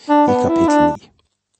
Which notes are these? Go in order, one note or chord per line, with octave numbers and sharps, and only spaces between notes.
D4
B3
E4
D4